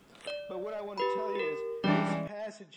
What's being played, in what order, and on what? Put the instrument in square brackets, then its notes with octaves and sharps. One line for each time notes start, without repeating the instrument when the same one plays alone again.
[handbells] D5
G4 B4 B5
G4 A#4
[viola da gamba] E3 G#3 C#4 [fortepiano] G3 D4 [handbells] D5